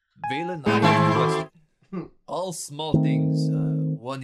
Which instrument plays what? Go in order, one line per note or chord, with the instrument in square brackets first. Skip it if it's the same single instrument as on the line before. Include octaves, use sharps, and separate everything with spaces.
[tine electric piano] G#5
[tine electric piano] A2 G#3 G#4 [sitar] C3 B3
[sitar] D#3 C4 E4
[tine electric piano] F#4 A4 D6
[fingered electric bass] D#3 A3 C4